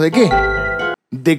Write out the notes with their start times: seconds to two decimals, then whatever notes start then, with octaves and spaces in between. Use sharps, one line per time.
0.12 A3 B3
0.31 G#1 G4 C5 G5 F6 B6
0.57 E3 C5
0.79 F4 G#4 F#5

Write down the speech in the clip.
de qué? ¿De